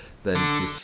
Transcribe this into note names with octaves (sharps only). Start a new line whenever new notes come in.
D3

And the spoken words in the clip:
then you